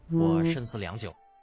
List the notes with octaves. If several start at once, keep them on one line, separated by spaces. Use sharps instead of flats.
E3